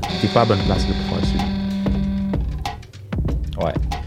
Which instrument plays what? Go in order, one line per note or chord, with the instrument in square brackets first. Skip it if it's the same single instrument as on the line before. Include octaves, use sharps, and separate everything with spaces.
[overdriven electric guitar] G3 F#4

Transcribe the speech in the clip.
T'es pas à bonne place là, pour faire ça. Ouais.